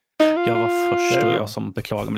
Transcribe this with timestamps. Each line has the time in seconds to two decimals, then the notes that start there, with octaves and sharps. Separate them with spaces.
0.19 D#4
0.36 F4
0.55 F4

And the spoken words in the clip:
Jag var först och jag som beklagar mig.